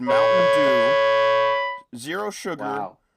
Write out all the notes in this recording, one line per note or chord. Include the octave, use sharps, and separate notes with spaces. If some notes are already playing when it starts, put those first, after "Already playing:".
C#5 B5